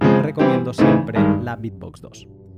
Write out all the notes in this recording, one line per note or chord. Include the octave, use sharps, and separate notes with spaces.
C#3 F3 G#3 C4
E3 G3 C4 E4 G4
C#3 E3 A3 C4 D#4
G2 D#3 G#3